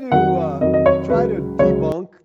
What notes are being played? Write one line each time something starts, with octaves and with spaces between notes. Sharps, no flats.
F2 D#3 F#3 F#5
F2 D#3 F#3 D#5
D#5
C#5
C#2 C#3 F#3 B4
C#2 C#3 F#3 C#5